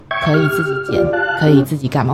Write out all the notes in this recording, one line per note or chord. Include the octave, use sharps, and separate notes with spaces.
E5 G5 C#6 G#6
G4 F6
F4 G4 D5
F5 A5 F#6
C#4 G4